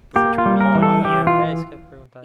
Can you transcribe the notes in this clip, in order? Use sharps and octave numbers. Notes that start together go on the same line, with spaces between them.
A#3 G4
F4
G3
A#4
E3
A4
E3 G4
F4